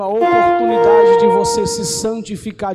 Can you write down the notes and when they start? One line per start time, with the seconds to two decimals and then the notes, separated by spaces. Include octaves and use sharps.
0.21 F4
0.70 A#4